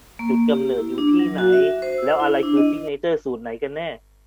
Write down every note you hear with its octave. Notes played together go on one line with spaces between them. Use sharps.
A#3
G4
E4
D4
F#3
F#4
E5
C5
E6
E4
D4
D#5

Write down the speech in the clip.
จุดกำเนิดอยู่ที่ไหน แล้วอะไรคือ signature สูตรไหนกันแน่